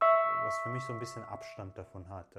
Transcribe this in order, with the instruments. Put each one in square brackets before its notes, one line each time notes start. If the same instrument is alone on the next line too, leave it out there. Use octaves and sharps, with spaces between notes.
[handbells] E5 C#6 E6